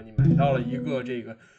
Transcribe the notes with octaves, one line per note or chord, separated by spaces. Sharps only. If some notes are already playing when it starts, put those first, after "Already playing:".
C#3
E3
B3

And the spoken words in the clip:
你买到了一个这个